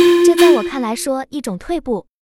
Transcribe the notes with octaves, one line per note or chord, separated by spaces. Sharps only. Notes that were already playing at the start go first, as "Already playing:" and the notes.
Already playing: F4
F4